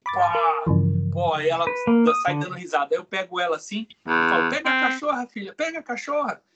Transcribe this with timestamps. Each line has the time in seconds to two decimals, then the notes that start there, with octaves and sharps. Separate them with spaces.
0.06 B5 D6 A6
0.35 A#4
0.67 G2 C#3 E3 F3
1.67 B4
1.87 A#3
2.07 D#6
2.27 D3
4.08 E2
4.66 C4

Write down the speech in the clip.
Pá! Pô, aí ela sai dando risada. Aí eu pego ela assim e falo: pega a cachorra, filha, pega a cachorra.